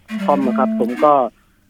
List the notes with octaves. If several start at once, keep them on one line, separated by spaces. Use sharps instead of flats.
A3
G3
G3
A3
B3
D#4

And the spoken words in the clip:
คอมครับ ผมก็